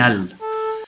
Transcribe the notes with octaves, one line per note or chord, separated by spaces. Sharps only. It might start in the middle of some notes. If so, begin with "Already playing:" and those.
A4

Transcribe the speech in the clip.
final.